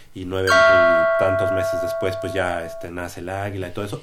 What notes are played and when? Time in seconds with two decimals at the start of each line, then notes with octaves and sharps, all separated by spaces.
0.47 E5 C#6 F6 G6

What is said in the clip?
y nueve y tantos meses después pues ya este nace el águila y todo eso